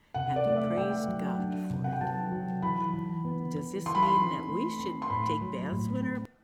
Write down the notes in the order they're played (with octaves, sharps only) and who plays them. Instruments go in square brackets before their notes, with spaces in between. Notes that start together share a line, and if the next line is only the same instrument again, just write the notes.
[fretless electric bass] C3 [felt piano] F#5
[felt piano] D5
[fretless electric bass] A3
[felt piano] D5
E5
[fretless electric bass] A3 [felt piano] G5
[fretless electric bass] F#3
D4
C3
[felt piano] F#5
G5
[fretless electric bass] F#3 [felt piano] A5
[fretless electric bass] F#3
[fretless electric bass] E3 [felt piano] B5
[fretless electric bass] E3
B3
E3
[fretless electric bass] E3 [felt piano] C6
[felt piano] B5
C6
[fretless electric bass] C4
A3
C4
[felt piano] C6
[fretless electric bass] A2 [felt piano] B5
[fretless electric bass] F#3
A2
C4